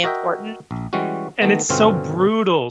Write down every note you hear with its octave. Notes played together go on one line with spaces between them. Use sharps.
F#4 A#4 D#5 E5 G5
A#1
E3 G3 G#3 C#4 F#4
D#3 A3 B3
G2 B2 D3 C4 C#4 F4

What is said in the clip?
important. and it's so brutal.